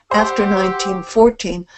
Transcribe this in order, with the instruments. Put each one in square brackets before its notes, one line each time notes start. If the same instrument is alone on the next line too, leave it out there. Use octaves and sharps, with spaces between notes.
[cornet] G4 [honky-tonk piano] C5 [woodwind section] F#5 E6